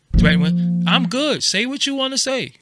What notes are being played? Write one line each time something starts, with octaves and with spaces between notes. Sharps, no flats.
F3 A#3